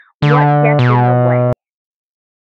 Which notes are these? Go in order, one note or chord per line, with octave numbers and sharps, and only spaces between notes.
D3
B2